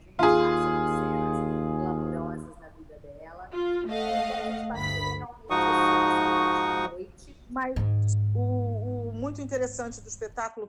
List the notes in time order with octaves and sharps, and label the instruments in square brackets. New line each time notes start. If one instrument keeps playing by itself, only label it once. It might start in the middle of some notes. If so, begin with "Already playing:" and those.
[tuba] D#2 [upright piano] F4 G#4
[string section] F4
A3 D#5 F5 F#5
G1 D2 B5 B6
[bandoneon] G#2 F3 D#4 F#4 C#6 D#6
[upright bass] G#2 D#3